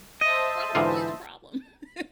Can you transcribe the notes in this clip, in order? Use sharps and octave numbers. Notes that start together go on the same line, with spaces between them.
C5 D#5 E5 A5
G#2 D3 E3 F4